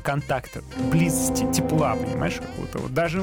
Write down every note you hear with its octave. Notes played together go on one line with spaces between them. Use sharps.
E2 A2 B3 C4